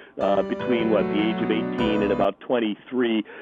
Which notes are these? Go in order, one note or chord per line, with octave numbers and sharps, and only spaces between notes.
G3 D5
G3
A2 B4
F#3
A3
F#3
B2
D4
C#2 B4
B2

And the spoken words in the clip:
uh, between what the age of 18 and about 23,